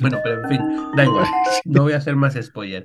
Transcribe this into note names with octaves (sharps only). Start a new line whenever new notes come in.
D#5
A#4
C#4
D#4
D#6
E4
C6
A5
F#5
C5